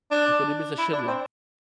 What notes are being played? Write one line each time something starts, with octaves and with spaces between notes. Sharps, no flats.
D4
E4
D4
C4